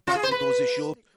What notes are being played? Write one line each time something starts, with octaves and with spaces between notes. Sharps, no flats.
F4
G#4
C5
B4